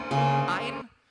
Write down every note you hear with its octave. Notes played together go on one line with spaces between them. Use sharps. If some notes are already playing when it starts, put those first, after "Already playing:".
Already playing: D2 D3 A#3 C#4
C#3
A#3